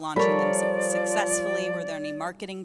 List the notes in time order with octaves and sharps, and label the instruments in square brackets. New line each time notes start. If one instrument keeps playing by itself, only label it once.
[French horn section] F3 [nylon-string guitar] G3 A4 A#4 [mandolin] C#5 B5 [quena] D5